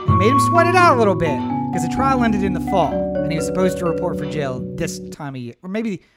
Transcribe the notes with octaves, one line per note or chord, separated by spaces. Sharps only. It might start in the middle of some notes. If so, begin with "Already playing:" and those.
Already playing: F#4 D6
A2 C#6
B3 C#6
F#4 B5
F3
F#4
B3 A5
C#3 G#5
B3 F#5
D2 G#5
B3
D2
C#4 F#5
F#3 D5
D3 C#5
C#4 B4
C#4 C#5
D3 B4
F#3
F#3
F#3
F#3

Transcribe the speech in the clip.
They made him sweat it out a little bit because the trial ended in the fall, and he was supposed to report for jail this time of year, or maybe